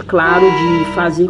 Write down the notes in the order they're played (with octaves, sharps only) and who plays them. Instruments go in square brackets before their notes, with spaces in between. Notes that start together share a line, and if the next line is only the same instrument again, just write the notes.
[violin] E4 A#4 [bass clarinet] F#4
[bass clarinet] G3